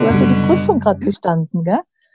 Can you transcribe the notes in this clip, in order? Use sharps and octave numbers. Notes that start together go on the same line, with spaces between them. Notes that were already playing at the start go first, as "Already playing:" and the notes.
Already playing: B2 D3
F#2 C#3 G3